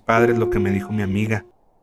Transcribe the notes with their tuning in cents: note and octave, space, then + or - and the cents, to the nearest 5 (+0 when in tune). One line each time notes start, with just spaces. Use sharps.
F4 +35